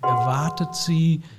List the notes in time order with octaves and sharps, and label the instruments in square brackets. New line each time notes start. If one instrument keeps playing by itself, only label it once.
[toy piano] F#4 G#4 B4 D#5 F#5 C6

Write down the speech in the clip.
Wer wartet sie?